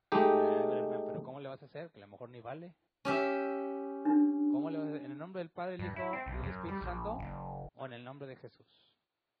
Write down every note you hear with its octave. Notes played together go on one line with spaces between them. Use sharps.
G#3 A3 D#4 G4
C#4 G4 E5
D4
G2
E4
C4
B1
F#2
G3
A#1
F#1